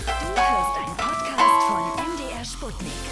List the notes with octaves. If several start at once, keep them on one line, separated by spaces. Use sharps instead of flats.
C5 E5 G5
C#5 F#5 G#5 C#6
E5 D6
E4 C#5 A5 C6
E4